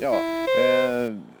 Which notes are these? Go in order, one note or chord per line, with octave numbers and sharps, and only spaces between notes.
E4
C5